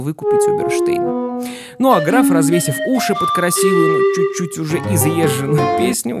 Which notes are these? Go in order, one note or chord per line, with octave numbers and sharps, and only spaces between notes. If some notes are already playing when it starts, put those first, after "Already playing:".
G#4
F4
B3
D5
C#4
D#5
F5
D6
G4
C#3
G#2
G4
A3
F4
G3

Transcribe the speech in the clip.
выкупить Уберштейн. Ну а граф, развесив уши под красивую, но чуть-чуть уже изъезженную песню,